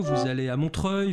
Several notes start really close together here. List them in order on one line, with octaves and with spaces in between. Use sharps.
D5 F#4 C4